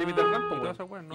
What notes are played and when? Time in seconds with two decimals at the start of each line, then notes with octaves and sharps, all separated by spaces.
0.17 G#4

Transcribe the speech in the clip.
Limited Run, po, y no